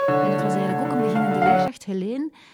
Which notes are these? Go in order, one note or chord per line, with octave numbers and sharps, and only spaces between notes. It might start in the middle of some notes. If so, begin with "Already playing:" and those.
Already playing: C#5
D3
A3
D3
A3
D3
D3
A3
D3 F5
D3
F5
F#3 F#5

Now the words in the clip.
En het was eigenlijk ook een beginnende leerkracht, Helene,